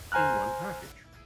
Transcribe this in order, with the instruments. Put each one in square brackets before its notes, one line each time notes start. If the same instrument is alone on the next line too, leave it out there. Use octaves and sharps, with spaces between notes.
[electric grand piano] C5 G#5 A#5 F6 F#6